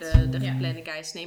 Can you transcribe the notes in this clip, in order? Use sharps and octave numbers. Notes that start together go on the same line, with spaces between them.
C3